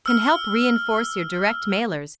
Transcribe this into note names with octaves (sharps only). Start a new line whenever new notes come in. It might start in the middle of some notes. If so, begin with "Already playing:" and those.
E6 F6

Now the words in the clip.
can help reinforce your direct mailers